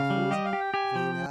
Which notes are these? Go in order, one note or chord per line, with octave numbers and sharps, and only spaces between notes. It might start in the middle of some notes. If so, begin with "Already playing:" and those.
Already playing: C#3 F5
G3
G4 D#5
F5
G4
G5
G4 G#5
F3 G5